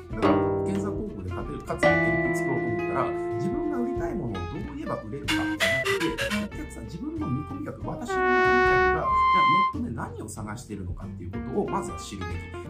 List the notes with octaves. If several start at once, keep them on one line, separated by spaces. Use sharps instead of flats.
G2 D#3
E3 F4 D5 F#5 B6
D#4
E5
G4
E4
C#5
G#3
F#4
C6